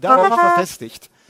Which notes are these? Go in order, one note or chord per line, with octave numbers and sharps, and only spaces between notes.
C4
F#3
G4
A#3
F4